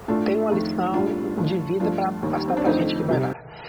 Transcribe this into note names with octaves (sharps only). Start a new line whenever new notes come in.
A2 A3 D4 F4
F2 D#3 A3
A2 G3 D4 F4
A2 F3 A3
G2 F3 A3 D4 F4
D#2 D#3 G3
C4
D4
F2 D3 A3 C4 D#4
C3 G3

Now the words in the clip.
tem uma lição de vida para passar para a gente que vai lá.